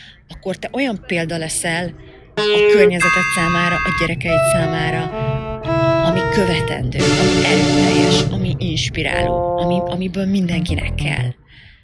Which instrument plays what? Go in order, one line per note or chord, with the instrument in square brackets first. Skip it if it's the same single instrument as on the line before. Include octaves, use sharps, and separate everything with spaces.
[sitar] G#3
[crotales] C#6 D#6 G6 G#6 C7 E7
[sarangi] E5
F#4
A3
E4
A#4
[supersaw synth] F#3 D4 A4 F5
[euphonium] F3
[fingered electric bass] F3
F2
E1
D3
B2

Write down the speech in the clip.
akkor te olyan példa leszel a környezeted számára, a gyerekeid számára, ami követendő, ami erőteljes, ami inspiráló, ami, amiből mindenkinek kell.